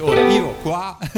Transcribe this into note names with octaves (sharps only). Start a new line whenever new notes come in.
B3 G4 A4